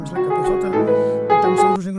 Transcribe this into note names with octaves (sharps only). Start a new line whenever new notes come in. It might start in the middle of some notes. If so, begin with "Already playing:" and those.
Already playing: E2 C#3 G#3
F#4
G#4
F#4
A2 E3 G#3 A4
B4
G#4
F#4
G#4